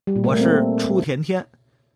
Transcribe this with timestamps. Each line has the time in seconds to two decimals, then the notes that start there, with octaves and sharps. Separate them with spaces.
0.07 G3
0.16 A#2
0.24 A#3
0.32 A3
0.41 C4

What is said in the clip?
我是初甜甜。